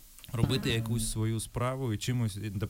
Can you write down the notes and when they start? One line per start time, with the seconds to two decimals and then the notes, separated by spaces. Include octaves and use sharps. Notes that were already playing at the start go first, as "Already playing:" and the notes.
0.43 C#3
0.49 C#4
0.56 G#3
0.62 A3
0.69 A2